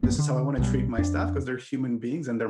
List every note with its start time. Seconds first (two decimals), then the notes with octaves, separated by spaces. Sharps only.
0.03 A1 F#2 A#3 B3
0.18 D3
0.58 B1 B2 F#3 G3
0.98 F2 D4